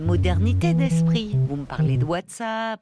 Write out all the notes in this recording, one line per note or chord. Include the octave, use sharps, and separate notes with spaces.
G2
F#2
E2
F#2
E3
E3
C3
D#3
C3
B2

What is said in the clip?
modernité d'esprit. Vous me parlez de WhatsApp,